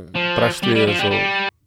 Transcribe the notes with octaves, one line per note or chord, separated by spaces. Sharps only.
F3
G3
G3
F3
G3
G3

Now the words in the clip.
bregst við eins og